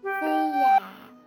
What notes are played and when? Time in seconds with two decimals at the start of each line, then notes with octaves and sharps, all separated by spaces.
0.03 G4
0.27 G5
0.50 G5